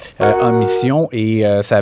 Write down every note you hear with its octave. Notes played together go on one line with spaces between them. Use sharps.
F#4 A#4 F#5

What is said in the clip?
euh, en mission et euh, ça.